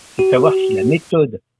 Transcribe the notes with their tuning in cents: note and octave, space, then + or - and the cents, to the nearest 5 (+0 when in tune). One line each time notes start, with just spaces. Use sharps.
F#4 +45